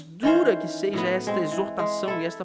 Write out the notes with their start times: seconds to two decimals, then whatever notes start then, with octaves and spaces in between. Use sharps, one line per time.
0.23 D#3 E3 C#4 C5
0.93 A2 F#3 B3
1.27 G#3 C4
1.51 E3
1.79 G#3
2.08 E4 A4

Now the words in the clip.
dura que seja esta exortação e esta